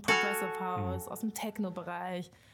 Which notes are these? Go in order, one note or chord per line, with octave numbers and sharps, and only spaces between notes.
F#4 A4 G#5 F6